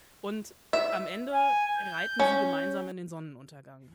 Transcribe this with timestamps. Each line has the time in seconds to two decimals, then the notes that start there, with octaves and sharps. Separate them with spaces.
0.73 E5
1.33 G#5
1.77 G6
2.20 C#4